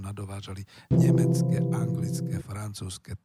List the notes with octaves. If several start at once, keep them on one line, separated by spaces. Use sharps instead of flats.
C3 E3 F3